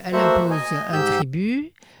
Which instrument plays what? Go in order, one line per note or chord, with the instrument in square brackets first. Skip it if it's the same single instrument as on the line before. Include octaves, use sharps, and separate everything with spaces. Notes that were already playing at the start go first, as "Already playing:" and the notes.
[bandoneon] A3 A#3 F#4 C5 E5 F#5
D#5 G#5
G#2 G4 E6 G6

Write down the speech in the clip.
elle impose un tribut.